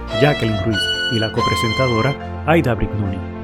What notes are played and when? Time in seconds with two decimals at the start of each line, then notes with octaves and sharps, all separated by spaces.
0.11 E5
0.73 F#6
1.37 C6